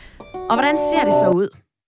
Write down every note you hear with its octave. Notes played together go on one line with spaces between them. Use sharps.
D6
F#4
D4
D6
D4
C3